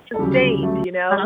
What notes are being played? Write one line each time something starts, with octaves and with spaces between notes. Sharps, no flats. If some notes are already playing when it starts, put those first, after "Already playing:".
A4
D2 C#3 F#3 G3 G4
C#3 F#3 A3 A4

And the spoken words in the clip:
sustained, you know, Uh-huh.